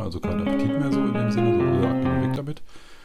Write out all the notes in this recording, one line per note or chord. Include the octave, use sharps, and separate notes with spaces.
G#3
C#4
C#4
G#3
G#3
F4
C3
C4
C3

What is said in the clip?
also keinen Appetit mehr so in dem Sinne, so, sag, geh mir weg damit?